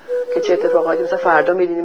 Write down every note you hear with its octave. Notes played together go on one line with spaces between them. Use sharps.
B4
B4
G#4
G#4
B4
B4
C5
B4
C5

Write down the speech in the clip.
که چه اتفاقاتی مثلا فردا می‌دیدیم